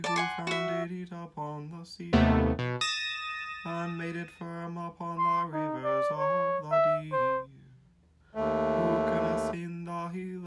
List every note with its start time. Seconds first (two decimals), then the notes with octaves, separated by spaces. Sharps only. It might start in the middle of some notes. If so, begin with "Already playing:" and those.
0.04 D5 A5
0.16 F#5 G#5 C6
0.47 F#4 E5
2.13 D#2 C3 A3 B3
2.59 B2
2.81 D#6 A6 A#6 E7
5.18 C6
5.53 D#4
5.84 D5
6.18 C#5
6.71 E5
7.12 C5
8.35 D#2 A3